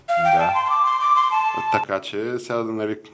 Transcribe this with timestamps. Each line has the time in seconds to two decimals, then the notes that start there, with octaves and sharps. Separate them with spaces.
0.09 F5
0.24 G5
0.39 A5
0.54 C6
0.66 C6
0.70 D6
0.85 C6
1.01 D6
1.16 C6
1.31 A5